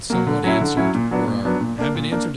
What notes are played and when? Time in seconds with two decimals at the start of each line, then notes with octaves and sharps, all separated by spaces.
0.10 F#3 A#3
0.27 D3
0.44 F#3 C#4 E4
0.61 D3
0.77 F#3 C#4 E4
0.95 A#2
1.11 F#3 B3 D4
1.28 A#2
1.45 F#3 B3 D4
1.61 A#2
1.78 A#3 D4
1.95 A#2
2.12 A#3 D4